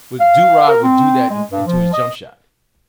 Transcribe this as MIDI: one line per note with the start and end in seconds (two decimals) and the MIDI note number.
0.20 0.66 77
0.68 0.80 70
0.83 1.29 60
1.30 1.43 56
1.52 1.62 43
1.66 1.92 53
1.93 2.10 75